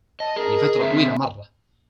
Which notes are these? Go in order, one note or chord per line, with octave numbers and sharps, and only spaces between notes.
D#5 A5
G#4 A#4
D3 C4 E5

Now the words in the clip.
يعني فترة طويلة مرة.